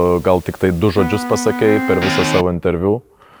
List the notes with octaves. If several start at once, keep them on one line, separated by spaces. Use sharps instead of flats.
B3
C4
D#2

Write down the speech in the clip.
gal tik tai du žodžius pasakėjai per visą savo interviu.